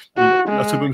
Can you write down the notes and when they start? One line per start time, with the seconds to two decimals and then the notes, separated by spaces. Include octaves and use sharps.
0.18 F#4
0.49 G#3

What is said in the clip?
I na co bym